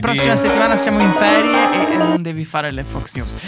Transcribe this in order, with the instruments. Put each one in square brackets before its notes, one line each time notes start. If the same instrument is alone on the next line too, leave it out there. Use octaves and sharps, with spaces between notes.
[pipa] C#3 [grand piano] C#4
[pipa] F#3 A#3 D4
G#3
B3 D#4 F#4
[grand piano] D#4
[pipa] A3 [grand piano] D4
[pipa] C4 D#4 G#4
[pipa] A#3 [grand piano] D#4
[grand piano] E4
D#4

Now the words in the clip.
prossima settimana siamo in ferie e, e non devi fare le Fox News.